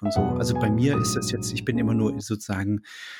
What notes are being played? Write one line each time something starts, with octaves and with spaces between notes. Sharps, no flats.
E5
E2 B2 F#3 B3 F#5
G#5
A#1 G#2 F#3 D#6
C#2 C#3 G#3 C#4